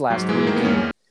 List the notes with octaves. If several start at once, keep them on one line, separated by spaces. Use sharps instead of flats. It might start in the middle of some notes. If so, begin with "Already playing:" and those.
G#2 F#3
E3 G#3
D#3 A#3
B3
E2 C#4